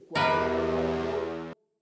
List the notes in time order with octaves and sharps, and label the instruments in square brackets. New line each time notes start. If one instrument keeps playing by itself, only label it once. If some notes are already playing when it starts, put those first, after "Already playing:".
[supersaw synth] E2 [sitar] G2 B2 A#3 [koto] A#4 B4